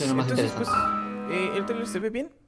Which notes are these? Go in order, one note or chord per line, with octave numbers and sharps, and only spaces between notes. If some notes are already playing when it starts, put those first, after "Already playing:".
Already playing: G2 B2
B3
G3
D#6
G#2 E6
B3
G3
G#2